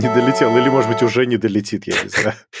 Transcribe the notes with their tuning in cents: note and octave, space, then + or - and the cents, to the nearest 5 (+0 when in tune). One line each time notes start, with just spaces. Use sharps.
F#3 +0 A4 +5 E5 +0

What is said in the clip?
не долетел, или, может быть, уже не долетит, я не знаю.